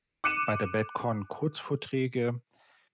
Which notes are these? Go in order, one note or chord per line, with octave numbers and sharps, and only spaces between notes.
D6 F#6 C#7 D#7 E7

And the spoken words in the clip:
bei der BadCon Kurzvorträge.